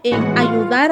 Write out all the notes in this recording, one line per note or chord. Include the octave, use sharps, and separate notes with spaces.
A2 E3 G#3 B3 F#4 F#5
F4 F5